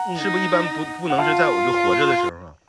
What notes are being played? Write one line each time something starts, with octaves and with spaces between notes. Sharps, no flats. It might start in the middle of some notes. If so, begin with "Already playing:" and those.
Already playing: F#5 A#5
D#4
F#5
F4 F5 A5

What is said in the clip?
是不一般不不能是在我就活着的时候啊？